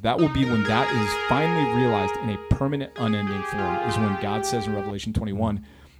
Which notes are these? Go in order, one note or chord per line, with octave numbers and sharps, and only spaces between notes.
D#4
A#4
G#4
G#4
A#4
G#4
G4
F4
G4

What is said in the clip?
That will be when that is finally realized in a permanent, unending form, is when God says in Revelation 21,